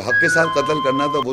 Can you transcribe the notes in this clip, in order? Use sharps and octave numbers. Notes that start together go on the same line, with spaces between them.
G#6
F#6
C6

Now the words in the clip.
حق کے ساتھ قتل کرنا تھا وہ